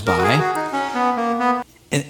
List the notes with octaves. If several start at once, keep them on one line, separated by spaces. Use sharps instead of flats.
A#4
F#4
G#4
F#4
D#4
C#4
B3
A#3
B3